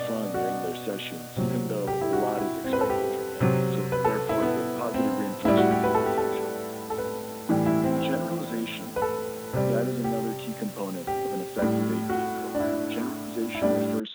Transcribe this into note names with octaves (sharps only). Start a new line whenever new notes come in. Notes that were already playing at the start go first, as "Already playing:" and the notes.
Already playing: B2 D5
F#4
C3 F#3
G4
E4
F#4
E4
C4
B4
A4
G4
C3 F#3
B4
A4
E4
B3
C4
A2 G3 E4
F#4
G4
B4
A4
G4
A4
A4
B4
A2 E3 G3 G4
E4
C4
C4
B4
A4
C3 G3
G4
G4
A2 G3
F#4
D4
E4
E4
A2 G3 D4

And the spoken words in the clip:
fun during their sessions, even though a lot is expected from them. So, therefore, the positive reinforcement is essential. Generalization that is another key component of an effective ABA program. Generalization refers